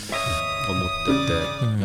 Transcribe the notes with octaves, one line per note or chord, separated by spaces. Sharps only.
C#5 D#5 E5 D#6
C#3 D5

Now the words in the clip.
思ってて、うん。